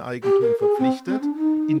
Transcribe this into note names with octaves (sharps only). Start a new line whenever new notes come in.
G4
A#4
G#4
C4
C4
D4
D#4